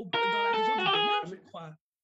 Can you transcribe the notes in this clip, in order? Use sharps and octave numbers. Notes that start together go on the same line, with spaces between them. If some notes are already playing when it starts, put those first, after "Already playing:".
A#4
A4
F#4
G4
G#4